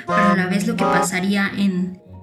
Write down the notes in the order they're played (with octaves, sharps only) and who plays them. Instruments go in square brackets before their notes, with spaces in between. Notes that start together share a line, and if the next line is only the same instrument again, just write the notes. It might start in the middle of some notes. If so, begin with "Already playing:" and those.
[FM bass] F3 [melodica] F4 C5 D#5
[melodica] G3 C#4 G#4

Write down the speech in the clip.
pero a la vez lo que pasaría en,